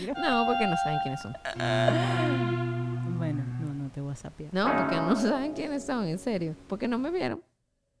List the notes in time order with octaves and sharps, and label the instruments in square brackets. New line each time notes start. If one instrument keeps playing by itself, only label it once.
[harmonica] F5 G5
[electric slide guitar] B2 [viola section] F4
[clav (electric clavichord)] F#2 C#3 G#3 A3 C#4 D#4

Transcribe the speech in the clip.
No, porque no saben quiénes son. Bueno, no, no te voy a sapear. No, Ah, porque no saben quiénes son, en serio. Porque no me vieron.